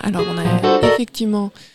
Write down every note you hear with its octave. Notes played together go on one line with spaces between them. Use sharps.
F#4 G#4
A#2 F3 F#3 A5
G3 D4 F4 F#4 A4 C5
F#4 A4 A#4 D5 D#5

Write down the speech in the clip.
Alors, on a effectivement